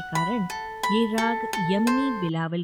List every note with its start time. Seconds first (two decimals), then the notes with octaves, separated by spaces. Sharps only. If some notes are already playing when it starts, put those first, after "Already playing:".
Already playing: F#5
0.15 B5
0.50 A4
0.83 B5
1.18 A4
1.53 A4
1.87 C5